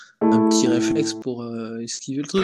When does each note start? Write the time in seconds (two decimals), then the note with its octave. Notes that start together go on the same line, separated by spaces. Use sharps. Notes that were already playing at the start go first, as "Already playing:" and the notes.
0.21 A3 E4
0.66 A2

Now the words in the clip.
un petit réflexe pour euh, esquiver le truc.